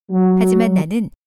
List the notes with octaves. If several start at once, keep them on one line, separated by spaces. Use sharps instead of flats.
F#3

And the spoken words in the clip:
하지만 나는